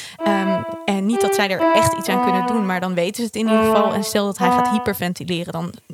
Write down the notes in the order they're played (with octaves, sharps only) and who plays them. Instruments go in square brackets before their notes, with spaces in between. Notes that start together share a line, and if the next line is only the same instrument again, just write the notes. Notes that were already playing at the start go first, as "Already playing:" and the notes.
[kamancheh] E4
G4
E4
B3
A3
B3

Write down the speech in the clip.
Um, en niet dat zij er echt iets aan kunnen doen, maar dan weten ze het in ieder geval. En stel dat hij gaat hyperventileren, dan